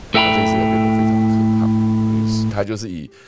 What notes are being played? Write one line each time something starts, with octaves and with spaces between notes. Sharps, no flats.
A2 A4 E5 G5 A#5 B5